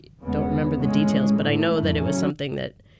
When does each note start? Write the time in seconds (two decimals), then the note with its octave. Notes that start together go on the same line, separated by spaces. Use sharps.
0.21 E2 C#3 G#3 B3
0.79 A2 G#3 C#4
1.38 A2 E3 A3
1.96 C#3 F#3 C#4